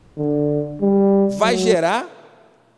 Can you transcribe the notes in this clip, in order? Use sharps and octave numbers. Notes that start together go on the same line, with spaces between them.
D3
G3
F#3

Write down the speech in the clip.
vai gerar